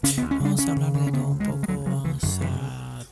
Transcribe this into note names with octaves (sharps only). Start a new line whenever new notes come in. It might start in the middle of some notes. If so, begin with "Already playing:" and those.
C#3 C#4
B3
D2
C#4
C#3
D4
C#3 C#4
C#3
C#3
C#4
C#3 B3
D2
G#3
C#3
G#3
D2 F#3
C#3 F#3
D2 E3
F#2 D3
C#3 E3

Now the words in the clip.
vamos a hablar de todo un poco, vamos a